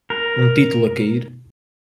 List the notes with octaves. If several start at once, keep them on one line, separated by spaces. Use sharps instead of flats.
A#4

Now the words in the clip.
um título a cair,